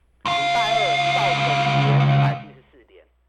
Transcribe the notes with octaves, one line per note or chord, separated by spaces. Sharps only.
C#2 F5